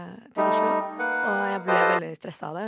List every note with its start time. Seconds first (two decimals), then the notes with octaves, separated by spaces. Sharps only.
0.37 G3 A3 D#4
0.99 A#3 B4 F#5
1.67 F4 G4 A4 B4 C5 D#5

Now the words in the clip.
til Oslo. Og jeg ble veldig stressa av det.